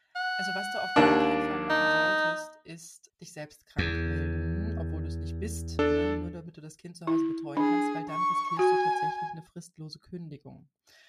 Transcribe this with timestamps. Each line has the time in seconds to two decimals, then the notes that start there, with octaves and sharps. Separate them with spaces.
0.16 F#5
0.96 D#2 A#3 D4
1.70 D#4
3.78 E2
5.79 D4 A4
7.07 E4
7.57 D4 G#4
8.09 C#6
8.59 F#4 G#5